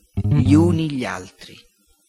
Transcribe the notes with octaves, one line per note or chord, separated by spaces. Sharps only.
G2
G#2
D3
G#2
G2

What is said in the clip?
gli uni gli altri.